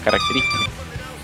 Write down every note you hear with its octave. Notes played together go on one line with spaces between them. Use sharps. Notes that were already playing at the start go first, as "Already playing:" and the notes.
D#6
D6
D6